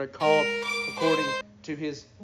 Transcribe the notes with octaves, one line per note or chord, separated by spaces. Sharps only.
A#4
D6
C5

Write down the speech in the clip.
are called according to His